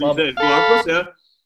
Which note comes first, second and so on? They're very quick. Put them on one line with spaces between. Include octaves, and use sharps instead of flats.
F5 A4 B5